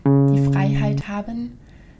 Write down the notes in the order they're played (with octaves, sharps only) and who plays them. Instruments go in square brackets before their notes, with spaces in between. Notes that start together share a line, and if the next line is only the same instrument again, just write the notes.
[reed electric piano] C#3